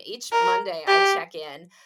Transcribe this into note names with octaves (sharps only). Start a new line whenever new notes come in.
A#4
G4